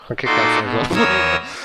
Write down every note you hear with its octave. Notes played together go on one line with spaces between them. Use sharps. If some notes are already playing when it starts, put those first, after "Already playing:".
A#2 D#4 F#4 A4 C6 D6
B2
E2 A#4 C#5 D#6 E6